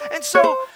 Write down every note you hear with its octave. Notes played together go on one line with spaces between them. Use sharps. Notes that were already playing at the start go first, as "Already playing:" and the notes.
Already playing: D5
C#5
C5